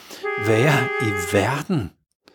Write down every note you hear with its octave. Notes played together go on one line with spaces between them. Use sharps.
G4 G#4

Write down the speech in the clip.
være i verden